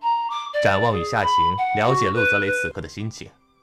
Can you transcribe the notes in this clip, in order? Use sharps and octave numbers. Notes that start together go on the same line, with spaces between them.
A#5
D6
D5
G#4
B5
F#5
F#4
B4
B4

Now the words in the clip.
展望与夏晴了解陆泽雷此刻的心情，